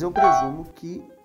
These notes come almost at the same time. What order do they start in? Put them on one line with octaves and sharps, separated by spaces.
G5 E5 F#5 C#6